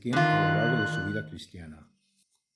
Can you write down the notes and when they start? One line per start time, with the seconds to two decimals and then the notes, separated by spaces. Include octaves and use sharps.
0.13 D3 D#3 F4 F#6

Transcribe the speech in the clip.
guíen a lo largo de su vida cristiana.